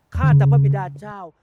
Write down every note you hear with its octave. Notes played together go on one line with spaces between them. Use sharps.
E2
D3
C#3